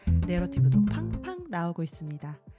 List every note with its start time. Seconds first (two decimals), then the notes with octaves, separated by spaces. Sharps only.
0.07 E2
0.22 D4
0.38 C#4
0.56 C3
0.73 G#3
0.87 A1
1.13 C4